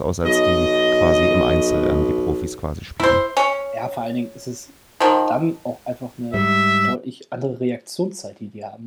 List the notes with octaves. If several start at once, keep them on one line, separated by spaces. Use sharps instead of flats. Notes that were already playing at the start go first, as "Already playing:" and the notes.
B1 D#5
E4 C5
C#4
D#3 F3
G#2 G3 E5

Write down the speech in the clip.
aus, als die quasi im Einzel ähm, die Profis quasi spielen. Ja, vor allen Dingen ist es dann auch einfach eine deutlich andere Reaktionszeit, die die haben.